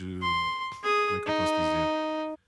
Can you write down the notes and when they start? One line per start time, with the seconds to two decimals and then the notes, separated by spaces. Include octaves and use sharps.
0.22 C6
0.83 G#4 D#6
1.26 D#4